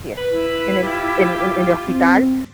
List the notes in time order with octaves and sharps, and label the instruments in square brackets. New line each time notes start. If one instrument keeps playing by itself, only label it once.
[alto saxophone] B4
[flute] E4
[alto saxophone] F4 [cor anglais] G4
[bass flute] C4